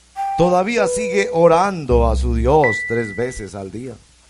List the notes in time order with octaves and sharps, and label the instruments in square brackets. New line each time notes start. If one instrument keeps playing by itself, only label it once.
[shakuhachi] G5
[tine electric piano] B4
C2
B6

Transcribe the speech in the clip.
Todavía sigue orando a su Dios tres veces al día.